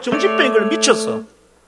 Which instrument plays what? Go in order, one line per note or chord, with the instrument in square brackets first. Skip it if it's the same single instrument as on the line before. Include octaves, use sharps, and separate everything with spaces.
[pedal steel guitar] A3 C#5 D5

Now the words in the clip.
정신병인 걸로 미쳤어.